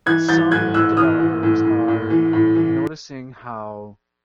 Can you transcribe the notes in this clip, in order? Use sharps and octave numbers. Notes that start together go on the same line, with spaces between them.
E3 F#6 G#6
E3 G6 A6
A2 F#6 G#6
A2 E6 F#6
E3 D#6 F6
E3
A2
A2
A2
E3
A2
E3